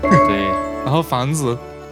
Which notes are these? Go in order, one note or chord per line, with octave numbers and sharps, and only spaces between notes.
D4 C#5 E5 C7